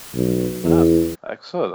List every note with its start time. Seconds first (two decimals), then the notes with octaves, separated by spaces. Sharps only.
0.14 B1
0.65 E2